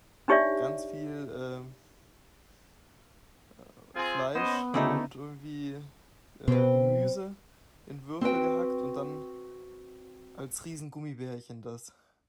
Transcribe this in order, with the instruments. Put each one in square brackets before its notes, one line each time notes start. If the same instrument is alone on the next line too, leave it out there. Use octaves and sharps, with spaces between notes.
[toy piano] D4 D#4 G4 C#5 D5 E5
[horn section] C4 F4 G#4
[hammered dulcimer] B3 [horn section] C#4 C5 D#5
[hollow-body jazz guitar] D2 C#3 [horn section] A3 [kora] D#4 E4 D5
[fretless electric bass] B2 [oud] C4 B4
[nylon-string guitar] C4 F#4 B4 G5